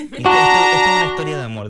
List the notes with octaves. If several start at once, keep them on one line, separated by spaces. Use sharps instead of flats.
D4 F#4 A5 A#5